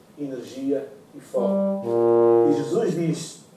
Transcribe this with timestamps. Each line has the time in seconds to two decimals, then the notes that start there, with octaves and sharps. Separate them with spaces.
1.37 G3
1.84 A#2